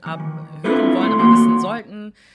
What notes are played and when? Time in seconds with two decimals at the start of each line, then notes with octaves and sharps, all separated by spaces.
0.06 E3
0.20 D#3
0.64 C4 D4 E4 F4 A4 B4
0.99 G2 A3 C6
1.19 D#2 A#3 F#4 C6